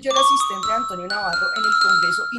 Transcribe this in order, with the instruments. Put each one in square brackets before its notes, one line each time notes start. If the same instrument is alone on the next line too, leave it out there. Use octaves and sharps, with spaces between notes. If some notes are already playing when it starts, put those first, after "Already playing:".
[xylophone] D6
C#6
D#6
E6
F#6
F6
E6
F6
E6
F6
E6
F6